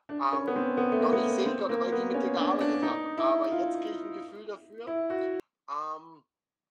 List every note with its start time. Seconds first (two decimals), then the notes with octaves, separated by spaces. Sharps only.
0.09 D4
0.33 C#4
0.47 B3
0.56 C4
0.77 B3
0.92 A3
1.01 A#3
1.13 B3
1.46 C4
1.69 A#3
1.92 B3
2.14 C#4
2.37 D4
2.61 D4
2.82 D#4
3.17 E4
3.52 F4
4.87 E4
5.10 F#4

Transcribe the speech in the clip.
ähm, noch nicht sehen konnte, weil ich nicht mit dir gearbeitet habe. Aber jetzt kriege ich ein Gefühl dafür. Ähm,